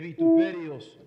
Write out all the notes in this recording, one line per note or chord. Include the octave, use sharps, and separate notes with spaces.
E4